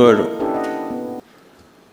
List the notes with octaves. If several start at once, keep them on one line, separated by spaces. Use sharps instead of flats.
A#3 E4 A4 A#4 D#5
C#4 D4 E4 G4 A4 B4
D#5 F#5
B3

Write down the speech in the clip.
øron.